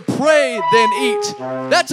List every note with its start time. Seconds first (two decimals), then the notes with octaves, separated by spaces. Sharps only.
0.25 E5
0.59 B5
0.95 G#4
1.39 C3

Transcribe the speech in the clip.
pray than eat. That's